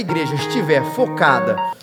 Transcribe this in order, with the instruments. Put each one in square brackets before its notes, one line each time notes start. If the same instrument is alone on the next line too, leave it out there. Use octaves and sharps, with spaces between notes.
[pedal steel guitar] D#3 A#4
D#3 G#4
D#4
D#3
F#3 C#5
A#5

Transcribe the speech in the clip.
igreja estiver focada